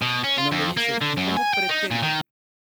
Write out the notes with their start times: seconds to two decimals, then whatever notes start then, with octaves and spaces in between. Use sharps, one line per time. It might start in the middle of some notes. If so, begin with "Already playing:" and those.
0.02 B2
0.24 C#4
0.38 F4
0.52 F2
0.77 A#3
1.01 D3
1.17 F#2
1.37 G#5
1.53 G5
1.69 D#4
1.91 A#2
2.03 D#3